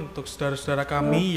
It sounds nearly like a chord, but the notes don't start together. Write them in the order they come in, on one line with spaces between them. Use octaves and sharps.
D4 A3 E3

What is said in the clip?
untuk saudara-saudara kami